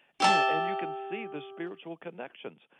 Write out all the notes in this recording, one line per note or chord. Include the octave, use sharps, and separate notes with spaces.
G4 E5 A5